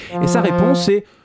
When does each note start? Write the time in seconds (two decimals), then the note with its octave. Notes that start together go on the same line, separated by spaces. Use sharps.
0.10 F3
0.44 F3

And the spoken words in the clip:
Et sa réponse est